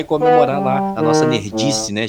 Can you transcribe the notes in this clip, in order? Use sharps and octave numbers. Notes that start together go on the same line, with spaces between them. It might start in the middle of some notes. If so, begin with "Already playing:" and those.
B3
G3
D#3
A2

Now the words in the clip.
e comemorar lá a nossa nerdice, né?